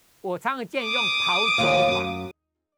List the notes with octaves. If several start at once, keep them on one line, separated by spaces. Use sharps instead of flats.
D6 D#6
D#2 F4 F5
F#2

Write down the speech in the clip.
我常常建议用跑走法，